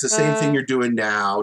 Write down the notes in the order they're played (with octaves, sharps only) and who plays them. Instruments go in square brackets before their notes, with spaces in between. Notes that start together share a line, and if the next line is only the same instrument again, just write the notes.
[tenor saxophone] A3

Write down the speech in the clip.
the same thing you're doing now,